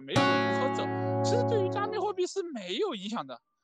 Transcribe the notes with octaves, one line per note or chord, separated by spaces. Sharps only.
A2 F#3 C#4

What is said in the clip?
美股如何走，其实对于加密货币是没有影响的。